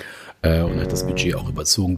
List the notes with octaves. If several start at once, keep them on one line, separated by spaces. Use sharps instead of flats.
F1 F#2 A#2 C#3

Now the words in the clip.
äh, und hat das Budget auch überzogen.